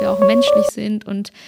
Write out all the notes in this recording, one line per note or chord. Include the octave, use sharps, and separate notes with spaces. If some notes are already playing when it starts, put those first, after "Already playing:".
Already playing: C#5
C#5
D5